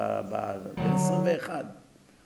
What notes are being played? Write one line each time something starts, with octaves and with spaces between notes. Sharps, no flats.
D3 D#3 F#3 G3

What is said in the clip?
בן 21.